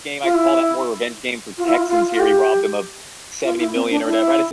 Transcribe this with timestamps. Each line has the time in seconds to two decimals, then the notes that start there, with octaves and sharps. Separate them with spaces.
0.24 F4
0.34 E4
1.58 F4
1.67 E4
1.74 F4
1.89 F4
2.12 F4
2.20 G4
3.44 F4
3.59 E4
3.74 C4
3.90 D4
4.06 E4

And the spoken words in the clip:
game. I'd call that more revenge game for Texans here. He robbed him of 70 million or whatever. I just